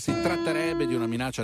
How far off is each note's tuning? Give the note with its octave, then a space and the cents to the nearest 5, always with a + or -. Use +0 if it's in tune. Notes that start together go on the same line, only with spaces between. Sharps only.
E4 +40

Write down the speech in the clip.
Si tratterebbe di una minaccia